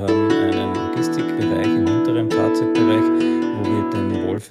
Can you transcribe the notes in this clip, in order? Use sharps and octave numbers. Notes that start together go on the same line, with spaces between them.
A3 E4 A4
D4 F#4
A3 B3 E4
D4 F#4
E3 E4 A4
D4 F#4
E3 B3 E4
B3 E4
B3 D4
B3 E4 A4
B2 B3 E4
B2 B3
D4
F#3 B3 E4
B3
D3 D4